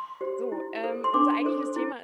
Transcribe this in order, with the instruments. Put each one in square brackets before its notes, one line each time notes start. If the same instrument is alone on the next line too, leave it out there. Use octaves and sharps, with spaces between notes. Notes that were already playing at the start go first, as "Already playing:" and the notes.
Already playing: [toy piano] C6
G4 C5
E4
A4 C5
C6
D4 D6
A4 C5
E4